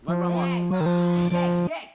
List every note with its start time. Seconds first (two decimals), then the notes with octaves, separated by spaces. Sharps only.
0.08 F3
0.71 F#3
0.81 D#3
0.86 F3
1.32 F3